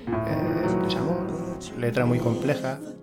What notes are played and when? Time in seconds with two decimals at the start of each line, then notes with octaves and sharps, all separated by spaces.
0.07 A#2
0.12 A2
0.30 D#3
0.42 F3
0.47 E3
0.63 F#3
1.99 D#3
2.09 E3
2.20 F3